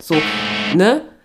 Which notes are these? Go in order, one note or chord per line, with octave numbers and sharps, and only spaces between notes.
G#2 A3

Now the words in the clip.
So, ne?